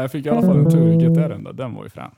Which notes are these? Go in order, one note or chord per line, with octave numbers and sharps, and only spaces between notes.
A#3
F#3
D3
E3